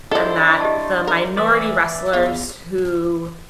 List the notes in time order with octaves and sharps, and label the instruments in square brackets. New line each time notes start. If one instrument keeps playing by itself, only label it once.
[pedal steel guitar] D4 C5 [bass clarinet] E4 [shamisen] A4 D5 [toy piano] D#5
[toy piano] G4 D#5 A5
[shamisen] A#4
[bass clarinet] E3 [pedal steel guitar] D5 E5
[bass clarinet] E2 [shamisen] F4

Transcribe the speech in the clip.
and that the minority wrestlers who